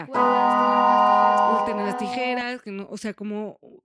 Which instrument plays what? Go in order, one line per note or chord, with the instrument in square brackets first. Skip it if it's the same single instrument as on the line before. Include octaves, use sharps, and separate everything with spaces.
[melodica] G#3 [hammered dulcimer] B3 B4 [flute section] G5 A#5